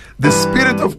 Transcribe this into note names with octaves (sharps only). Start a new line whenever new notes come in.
G2 E3 G3 B4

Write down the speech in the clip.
The Spirit of